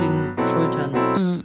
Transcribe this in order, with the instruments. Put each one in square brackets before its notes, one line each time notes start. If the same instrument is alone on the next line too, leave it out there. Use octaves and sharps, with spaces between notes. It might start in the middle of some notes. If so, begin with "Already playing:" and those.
Already playing: [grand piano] G2 F#3 B3
B2 F#3 C4 E4 A4
B2 F#3 C4 E4 A4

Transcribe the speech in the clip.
den Schultern.